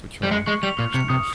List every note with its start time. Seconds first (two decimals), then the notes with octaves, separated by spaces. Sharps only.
0.23 G3
0.31 G#3 C#7
0.47 G#3 C#6
0.63 G3 F7
0.78 A#2 F6
0.94 C3 C#7
1.09 C3 D#6